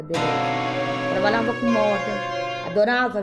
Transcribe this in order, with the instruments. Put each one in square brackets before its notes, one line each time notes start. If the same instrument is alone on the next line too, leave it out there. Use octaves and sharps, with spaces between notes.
[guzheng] B2 D3 D4 [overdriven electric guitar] C4 D#4 [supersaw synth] C#5 [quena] F5
[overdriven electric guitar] F4 [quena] C5